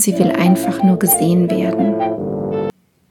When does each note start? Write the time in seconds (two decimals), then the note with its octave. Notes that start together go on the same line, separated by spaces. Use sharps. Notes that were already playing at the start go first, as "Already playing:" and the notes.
0.11 A2 F3 C#4 E4 D5
0.21 F5
0.28 E5
0.45 G5
0.63 F5
0.79 A#1 A#2 A3 G5
1.07 G5
1.14 F5
1.48 A2 F3 A3 E4 E5
1.66 E5
1.78 F5
1.83 E5
2.00 G5
2.17 A1 G2 D3 F3 A#3
2.51 A4